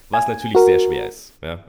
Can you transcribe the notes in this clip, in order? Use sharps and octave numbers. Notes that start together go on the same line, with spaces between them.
G#5
F#4 A#4